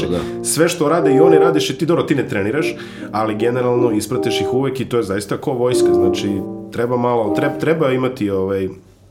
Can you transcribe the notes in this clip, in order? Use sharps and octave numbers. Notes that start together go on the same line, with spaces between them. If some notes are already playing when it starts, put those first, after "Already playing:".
Already playing: A#2 F3
D#4 G4
A#2 G3 D4 F4
C4 D#4
D#4 G4
D4 F4
D#4 G4
A2 G3 D4 F4
D#4 G4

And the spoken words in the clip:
Radilo, da. Sve što rade i oni radiš i ti dobro, ti ne treniraš, ali generalno ispratiš ih uvek i to je zaista ko vojska, znači treba malo, treba, treba imati ovaj,